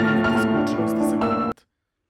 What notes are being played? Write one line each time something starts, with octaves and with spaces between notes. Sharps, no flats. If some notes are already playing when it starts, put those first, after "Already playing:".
Already playing: A2 F3 A3 F6 A6 A#6
F3
F6
A2
D4
E3
D4
A#3 E6